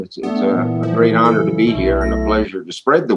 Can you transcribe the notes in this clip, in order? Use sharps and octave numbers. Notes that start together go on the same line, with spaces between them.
A3 B3 D4
A#2 E3
F3
C#3 A4
B1 B2 E4
A3 A#6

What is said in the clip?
It's it's a, a great honor to be here and a pleasure to spread the